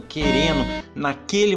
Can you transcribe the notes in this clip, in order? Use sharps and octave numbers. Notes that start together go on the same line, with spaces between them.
G#1 F#3 D#4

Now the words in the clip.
querendo, naquele